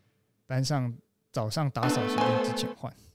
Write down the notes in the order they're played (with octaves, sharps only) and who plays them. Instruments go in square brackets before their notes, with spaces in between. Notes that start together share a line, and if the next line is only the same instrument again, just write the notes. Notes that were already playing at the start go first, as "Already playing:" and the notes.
[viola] A3 B3 [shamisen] D4
[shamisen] C5 G#5